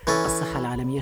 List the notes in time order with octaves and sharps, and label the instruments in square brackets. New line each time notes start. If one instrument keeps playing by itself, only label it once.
[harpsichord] E3 C#4 A4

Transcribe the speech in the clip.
الصحة العالمية.